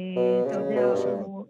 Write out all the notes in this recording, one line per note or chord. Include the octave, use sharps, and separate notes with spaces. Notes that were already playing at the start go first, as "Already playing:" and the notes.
B2
C#3
B2
G2